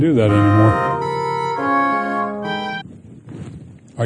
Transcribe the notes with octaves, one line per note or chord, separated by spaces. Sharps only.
C4 F4 D#5
C#3 F3 G4 A#4
A4 B5
C#3 C#4 F4 C5 C#5
G#3
E3 D#4 A4 G5 B5